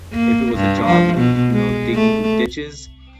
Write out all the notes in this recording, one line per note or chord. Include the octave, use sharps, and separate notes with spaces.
A#3
G2
F3
B2
G#3
A3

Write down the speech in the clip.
if it was a job like you know digging ditches